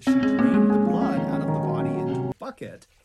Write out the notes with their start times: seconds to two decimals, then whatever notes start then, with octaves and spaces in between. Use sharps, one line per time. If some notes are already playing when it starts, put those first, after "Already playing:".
0.07 C4 C#4
0.23 G#3 C4
0.39 A#3 C#4
0.54 G#3 G#4
0.70 G#4
0.86 F3
1.01 C#4
1.17 D#3
1.33 C#4
1.48 D#3
1.63 F#3
1.79 C#4
1.95 F#3
2.11 C3